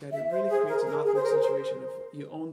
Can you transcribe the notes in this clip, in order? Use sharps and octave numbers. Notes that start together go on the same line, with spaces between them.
E5
C5
G#4
A#4
A#4
G#4
C5
A#4
C5